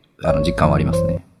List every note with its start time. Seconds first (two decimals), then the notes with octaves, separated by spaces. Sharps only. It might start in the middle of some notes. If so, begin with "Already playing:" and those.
0.24 D#5
0.28 G#1 C#5
0.61 F#2 E3
0.93 C5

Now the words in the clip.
あの、実感はありますね。